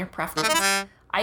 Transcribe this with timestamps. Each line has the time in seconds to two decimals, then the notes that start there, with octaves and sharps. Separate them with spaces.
0.37 D#3
0.43 A3
0.48 D#4
0.54 E4
0.60 G3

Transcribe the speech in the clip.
your preference. I